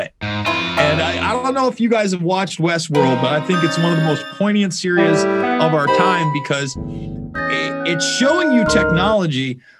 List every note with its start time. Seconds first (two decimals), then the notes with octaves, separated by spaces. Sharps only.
0.23 G#2
0.46 F2 E4 F4 B4 C6
0.77 C#4 G4 E5
2.95 F3 C4 D#4 A#4 B4 G5
3.52 C#4 D#4 D#6 G6 A6
4.97 A2 G3 E4
5.43 B3
5.87 D#3 G4 C5 B5
6.75 G1 E2 A2
7.35 E2 C#4 D#5 G6 A6
7.81 F#5
8.22 D#4
8.66 C#2 G#2 D3 A#4 C6 F6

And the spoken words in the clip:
it. And I, I don't know if you guys have watched Westworld, but I think it's one of the most poignant series of our time because it, it's showing you technology